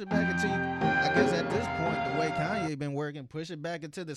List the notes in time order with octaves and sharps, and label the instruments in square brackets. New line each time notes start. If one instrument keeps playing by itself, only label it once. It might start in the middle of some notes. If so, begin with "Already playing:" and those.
[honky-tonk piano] F2 [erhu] G5
[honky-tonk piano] C3
[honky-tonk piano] D#2 [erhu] G5
[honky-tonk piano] C#3
[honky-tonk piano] F1 [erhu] F5
[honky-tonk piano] D#2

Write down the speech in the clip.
it back until you. I guess at this point, the way Kanye been working, push it back until the